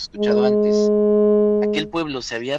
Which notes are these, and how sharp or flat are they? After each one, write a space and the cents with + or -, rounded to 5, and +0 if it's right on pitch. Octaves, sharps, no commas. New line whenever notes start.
G#3 +15